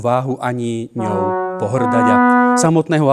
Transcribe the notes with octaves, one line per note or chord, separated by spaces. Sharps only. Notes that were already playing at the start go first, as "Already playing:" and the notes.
F#3
B3